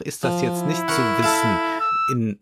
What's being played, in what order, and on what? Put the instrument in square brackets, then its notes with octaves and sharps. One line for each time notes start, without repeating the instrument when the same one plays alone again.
[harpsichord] F3
[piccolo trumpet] E4
[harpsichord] A#4 C#5 F#5
A4 E5 F5
[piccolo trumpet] E6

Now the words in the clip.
ist das jetzt nicht zu wissen, in